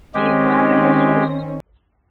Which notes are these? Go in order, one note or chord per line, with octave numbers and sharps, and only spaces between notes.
D#3 G#3 C4 C#4 G4